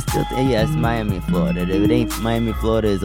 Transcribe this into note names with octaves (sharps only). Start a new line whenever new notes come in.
G#5
D#3
F3
E7
D#4
C2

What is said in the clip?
still think, yeah, Miami, Florida. If it ain't Miami, Florida, it's